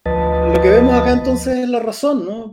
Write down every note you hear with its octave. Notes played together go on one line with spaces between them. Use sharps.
D2 F3 B4 D#5 A5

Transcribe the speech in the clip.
Lo que vemos acá entonces es la razón, ¿no?